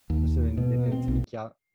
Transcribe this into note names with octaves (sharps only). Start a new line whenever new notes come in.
D#2
B2
C4
B1